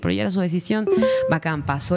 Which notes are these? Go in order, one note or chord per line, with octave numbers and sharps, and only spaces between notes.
G4
F#4
A3
C5